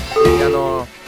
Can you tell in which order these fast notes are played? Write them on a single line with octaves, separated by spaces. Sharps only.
G5 A4 G4 F4 G#5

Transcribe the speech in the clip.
Y ya no.